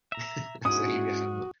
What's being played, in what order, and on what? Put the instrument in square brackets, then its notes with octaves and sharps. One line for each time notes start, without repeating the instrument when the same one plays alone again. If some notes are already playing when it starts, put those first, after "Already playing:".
[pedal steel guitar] E5 A#5
[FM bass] G#2 [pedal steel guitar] C#4 E4 G#4 [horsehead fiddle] F#4 [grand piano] D#6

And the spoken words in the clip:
a seguir viajando.